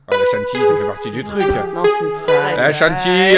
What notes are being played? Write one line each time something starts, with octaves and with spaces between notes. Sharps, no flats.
B4
G#4
G4
G#4
B4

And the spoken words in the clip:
Ah, La Chanty, ça fait partie du truc. Non, c'est ça. Arrête. La Chanty, Ouais.